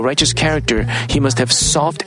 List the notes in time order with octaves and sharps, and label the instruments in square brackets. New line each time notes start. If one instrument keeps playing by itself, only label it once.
[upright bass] A#1
A#2
A#2
D3 E3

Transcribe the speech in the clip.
righteous character, he must have soft